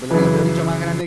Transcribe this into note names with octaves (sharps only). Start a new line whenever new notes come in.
F#2 C#3 E3 B4